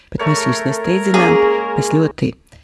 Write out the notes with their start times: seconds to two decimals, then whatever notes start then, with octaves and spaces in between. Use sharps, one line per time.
0.19 A3 A4 A#4 C#5
0.72 A#4
1.14 G#3 A#3 C#4 G#4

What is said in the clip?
Bet mēs viņus nesteidzinām, mēs ļoti